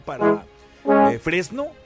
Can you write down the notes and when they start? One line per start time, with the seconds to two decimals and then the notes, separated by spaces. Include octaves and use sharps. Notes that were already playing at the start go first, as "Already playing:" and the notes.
0.20 E3 G#3
0.87 G#3 C#4